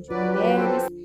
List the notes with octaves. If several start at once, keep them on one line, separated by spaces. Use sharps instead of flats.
F#3 B4 D5
F#3 G4 B4
C4 A4 C5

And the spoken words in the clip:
de mulheres,